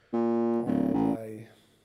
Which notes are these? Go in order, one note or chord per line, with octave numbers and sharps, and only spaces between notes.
A#2
D1
A1